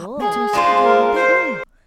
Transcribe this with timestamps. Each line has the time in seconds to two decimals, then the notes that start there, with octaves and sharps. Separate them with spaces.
0.21 G#4
0.53 G#3 D4 F4 C5
0.85 A#4
1.16 C5